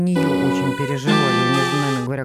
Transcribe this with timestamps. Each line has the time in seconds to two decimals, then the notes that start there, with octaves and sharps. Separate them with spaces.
0.15 F#2 B4
1.07 F3 G#3 G4 A5
1.53 G#4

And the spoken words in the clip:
нее очень переживали, и между нами говоря,